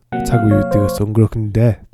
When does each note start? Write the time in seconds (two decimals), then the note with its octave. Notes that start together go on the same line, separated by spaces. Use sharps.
0.12 C3 F#3 A#3 F#5
0.32 F5
0.51 C#5
0.71 C5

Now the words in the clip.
цаг үеүүдээс өнгөрөх нь дээ.